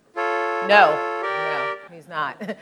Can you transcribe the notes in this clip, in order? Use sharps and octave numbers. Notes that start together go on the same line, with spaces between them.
F4 A4 C#5
F4 A4 C#5
G4 A#4 D5 G5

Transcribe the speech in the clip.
No, no, he's not.